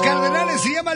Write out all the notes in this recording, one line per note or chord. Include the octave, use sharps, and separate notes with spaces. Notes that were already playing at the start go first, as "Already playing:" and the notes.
Already playing: F#3 C5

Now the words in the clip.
cardenales. Se llama